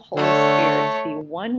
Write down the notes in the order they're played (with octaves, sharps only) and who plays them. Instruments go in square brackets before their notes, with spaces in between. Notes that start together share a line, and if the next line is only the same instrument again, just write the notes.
[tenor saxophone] D3 [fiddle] A3 C#5